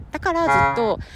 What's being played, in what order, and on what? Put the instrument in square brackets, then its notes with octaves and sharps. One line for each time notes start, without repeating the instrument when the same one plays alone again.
[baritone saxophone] C#3